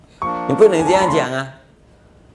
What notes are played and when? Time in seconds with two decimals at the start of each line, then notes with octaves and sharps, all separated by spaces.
0.22 F3 A#3 D4 C#6
0.79 G#5
0.86 A5
0.93 A#5
1.00 B5
1.07 C#3 F3 A3 D4 C6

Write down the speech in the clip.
你不能这样讲啊，